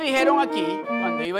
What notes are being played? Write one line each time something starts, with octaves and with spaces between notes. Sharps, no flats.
E4 F#4
D#4 A#4
A#3 D5